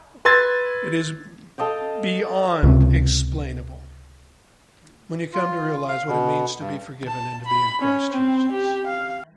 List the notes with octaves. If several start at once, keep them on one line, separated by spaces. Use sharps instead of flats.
B4 C6 E6 G#6 A6
A4 D#5 F5 G5
C#2 C3
F4
F5
B2
G2
A5
B5
C#4
C4
G4
F5